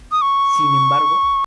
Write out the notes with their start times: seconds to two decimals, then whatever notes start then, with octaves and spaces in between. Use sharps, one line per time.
0.12 D#6
0.22 C#6